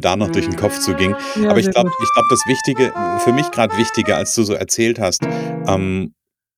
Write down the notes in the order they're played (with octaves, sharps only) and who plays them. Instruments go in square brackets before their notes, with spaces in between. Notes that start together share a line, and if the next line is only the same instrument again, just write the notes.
[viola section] E3
C#4
[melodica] C5
D6
A5
A4
F4
G#4
A4
D#5
[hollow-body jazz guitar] C#3 E3 A#3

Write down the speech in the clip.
da noch durch den Kopf zuging. Ja, aber ich glaube, ich glaube, das Wichtige, für mich gerade wichtiger, als du so erzählt hast, ähm,